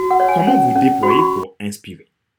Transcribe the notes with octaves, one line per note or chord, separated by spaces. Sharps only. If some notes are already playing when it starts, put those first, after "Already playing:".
Already playing: F#4
F#5
C#5
G#5
C#4
C#4
F#4 B5
C#6
B5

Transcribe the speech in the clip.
Comment vous déployer pour inspirer?